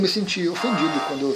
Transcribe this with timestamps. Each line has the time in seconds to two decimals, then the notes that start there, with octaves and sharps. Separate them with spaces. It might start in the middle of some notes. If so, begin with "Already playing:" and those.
0.55 G2 D#3 F5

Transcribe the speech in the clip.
me senti ofendido quando eu